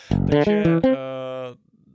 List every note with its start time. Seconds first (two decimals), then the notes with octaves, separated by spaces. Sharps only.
0.11 F#1
0.32 D3
0.47 G#3
0.65 E3
0.84 C4